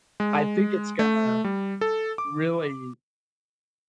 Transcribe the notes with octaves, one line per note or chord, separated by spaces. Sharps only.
G#3
A3
G3
A4
D6